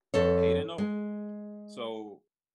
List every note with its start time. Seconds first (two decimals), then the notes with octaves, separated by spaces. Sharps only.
0.14 F2 A4 C#5
0.78 G#3